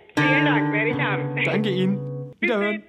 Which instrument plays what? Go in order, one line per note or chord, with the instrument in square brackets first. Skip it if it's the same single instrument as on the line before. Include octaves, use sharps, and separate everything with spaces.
[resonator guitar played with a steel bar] D3 [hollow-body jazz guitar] D#3
[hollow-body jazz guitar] C#3 B3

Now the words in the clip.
vielen Dank, werde ich haben. Danke Ihnen. Wiederhören.